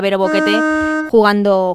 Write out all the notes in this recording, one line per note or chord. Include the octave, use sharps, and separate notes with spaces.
D#4